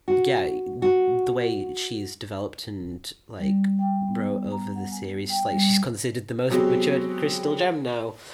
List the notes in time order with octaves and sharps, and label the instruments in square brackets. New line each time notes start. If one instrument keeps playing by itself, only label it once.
[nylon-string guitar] F#4
F#4
[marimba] G3
G5
B3
A#5
F#5
G#5
G5
G3
[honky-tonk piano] F#3 G#3 B3 C4 F#4 G4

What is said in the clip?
yeah, the way she's developed and like wrote over the series, like she's considered the most mature crystal gem now,